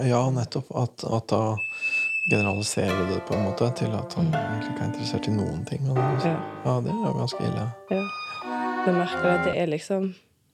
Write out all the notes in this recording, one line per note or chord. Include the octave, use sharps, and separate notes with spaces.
E7
F3 F4 D5 E5
F#4 C5 D5 E5
A3 B3 D4 F5 F#6
G#1 D3 D#3 G4 D#5 D#6
A#5
G4 D5
D#6
B3 D#4 F#4
E2 C4 F5